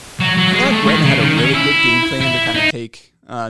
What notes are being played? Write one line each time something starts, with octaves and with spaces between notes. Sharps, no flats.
F#3
F#3
G#3
A3
D#3
C#3
D#3
C#4
E4
E4
D#4